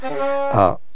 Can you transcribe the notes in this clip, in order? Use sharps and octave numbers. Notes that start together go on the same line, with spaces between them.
C4
D3
C#3
C#4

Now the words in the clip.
a